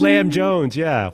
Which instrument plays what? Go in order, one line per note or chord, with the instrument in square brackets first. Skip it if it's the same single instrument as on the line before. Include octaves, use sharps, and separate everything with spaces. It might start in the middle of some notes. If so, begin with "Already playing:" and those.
Already playing: [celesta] D4